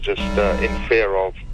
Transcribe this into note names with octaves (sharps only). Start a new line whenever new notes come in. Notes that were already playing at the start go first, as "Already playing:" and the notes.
B1 G3